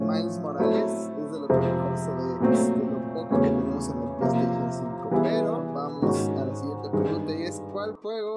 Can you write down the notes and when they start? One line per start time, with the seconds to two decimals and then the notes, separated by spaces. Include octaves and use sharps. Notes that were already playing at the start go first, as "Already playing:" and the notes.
Already playing: A2 F3 A3 C#4
0.59 F#3 A3 C4 E4 A4
1.49 F2 C3 F3 G#3
2.40 A#2 F#3 A3 C4
3.31 E2 C#3 F#3 A3 C#4
4.21 C3 F3 A#3
5.11 E3 G3 B3 E4 G#4
6.02 G#2 D#3 G#3 C#4 F#4
6.93 G2 D#3 G#3